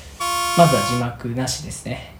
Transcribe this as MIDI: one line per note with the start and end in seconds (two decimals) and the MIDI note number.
0.21 1.03 65
0.21 1.03 85